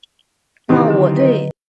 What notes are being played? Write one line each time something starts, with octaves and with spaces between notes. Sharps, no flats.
C3 D#3 E3 D#5
D3 F#3
B4 D#5